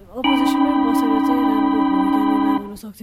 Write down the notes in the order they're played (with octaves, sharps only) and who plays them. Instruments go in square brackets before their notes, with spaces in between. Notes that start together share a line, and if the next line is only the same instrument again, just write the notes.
[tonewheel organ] C#4 D#4 G5 B5